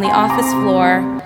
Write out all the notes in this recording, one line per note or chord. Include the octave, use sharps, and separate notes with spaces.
C3 G#5 C6
C4 A#5 D6
C3
G3